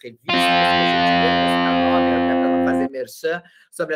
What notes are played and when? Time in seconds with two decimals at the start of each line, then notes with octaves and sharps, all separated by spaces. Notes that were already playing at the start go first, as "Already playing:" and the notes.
0.29 C4 F4